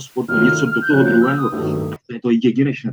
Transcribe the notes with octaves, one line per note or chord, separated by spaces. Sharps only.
D#3 F#3 A3 C#4 F4 F6
G6
C#3 F3 A#3 C#4 F#4 F#6
G6
E6
D#6
G2 D#3 F#3 A3 D4